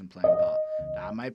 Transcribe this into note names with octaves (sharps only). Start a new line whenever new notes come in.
D#5